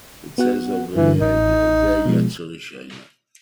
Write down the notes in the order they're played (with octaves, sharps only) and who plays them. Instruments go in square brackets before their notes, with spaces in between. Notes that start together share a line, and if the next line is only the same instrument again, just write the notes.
[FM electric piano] B3 F#4 F#5
[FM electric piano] G2 D3 [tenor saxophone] E3
[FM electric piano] A1 [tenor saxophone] D#4
[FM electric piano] B2 F3 G#3